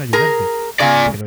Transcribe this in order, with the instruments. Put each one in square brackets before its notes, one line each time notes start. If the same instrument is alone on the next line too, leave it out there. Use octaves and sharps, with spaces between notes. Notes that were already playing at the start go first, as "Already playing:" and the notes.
[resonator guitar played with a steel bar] G#4 A#4 A#5
[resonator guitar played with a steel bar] C#3 [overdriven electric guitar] D5 G#5